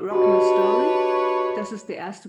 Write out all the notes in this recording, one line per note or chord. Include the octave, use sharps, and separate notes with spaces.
D4 F#4 G4 B4 C#5 D#5